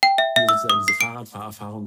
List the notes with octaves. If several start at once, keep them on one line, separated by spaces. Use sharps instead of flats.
G5
E5
E5
E6
D#6
C7
D7